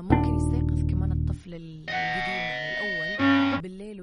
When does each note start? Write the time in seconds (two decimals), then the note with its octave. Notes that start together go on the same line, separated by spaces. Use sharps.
0.10 D#1 D4
1.88 D#5 F#5
3.20 G2 C#4